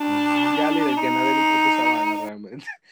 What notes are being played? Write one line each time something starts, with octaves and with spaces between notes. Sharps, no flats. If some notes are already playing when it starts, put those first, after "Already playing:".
Already playing: D4
D#4